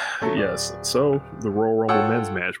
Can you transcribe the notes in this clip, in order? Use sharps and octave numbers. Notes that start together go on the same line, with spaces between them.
F#3 A3 A4
D1 D5
F4 A4 C#5 F#5 G5 E6